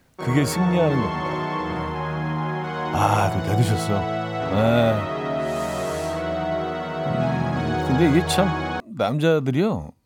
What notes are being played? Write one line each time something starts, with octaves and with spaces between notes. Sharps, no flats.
E2 D#3 F#3 C#6
A5
C6
C#6
D#2 D#3 F#3 C6
G#5
F#5
A2 E3 F#5
F#5
E5
D#2 C#3 F#3 E5
D#5
E5
D#5
E2 D#3 F#3 E5
F#5
E2 D#3 F#3 G#5
F#5
G#5
C#6